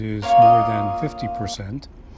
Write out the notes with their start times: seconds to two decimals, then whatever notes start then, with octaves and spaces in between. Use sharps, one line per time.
0.22 A#3 C#4 F4 C#5
0.42 D#5